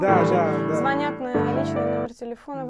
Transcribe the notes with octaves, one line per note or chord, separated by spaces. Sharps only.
A2 E3 G3 D4
G2 D3 A3 D4
E4
D5